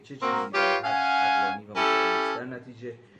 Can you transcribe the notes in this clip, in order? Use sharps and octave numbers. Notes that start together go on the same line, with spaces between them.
A#3 C4 F#4 A#4
F4 G4 B4 C#5 F5 G5
C#4 F5 F#5 G#5
C#4 E4 G4 A4